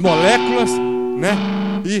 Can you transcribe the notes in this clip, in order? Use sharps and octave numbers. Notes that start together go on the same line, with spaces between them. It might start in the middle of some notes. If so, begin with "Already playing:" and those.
B3 F#4 G5 A5
G3 A3